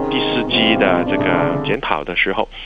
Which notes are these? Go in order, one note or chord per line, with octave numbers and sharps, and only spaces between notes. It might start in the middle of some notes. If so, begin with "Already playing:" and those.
Already playing: G#2 C3 D#3 G#3 C#4
G#2 B2 E3 G3 C4 F4
C3
B2
G2 C3 E3 A3 D4
C#3
D3